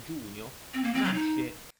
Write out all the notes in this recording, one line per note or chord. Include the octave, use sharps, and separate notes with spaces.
C4
A#3
C4
F#3
D#4